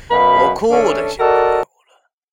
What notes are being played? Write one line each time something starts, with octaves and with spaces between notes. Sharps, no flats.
F#2 B2 B4 F5 B5
E3 C#4 D4 A4
F#4 A4 A#4 D5 D#5